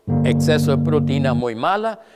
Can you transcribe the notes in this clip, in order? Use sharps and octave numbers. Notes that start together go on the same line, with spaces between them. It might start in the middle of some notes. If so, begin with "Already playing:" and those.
G2 D3 A#3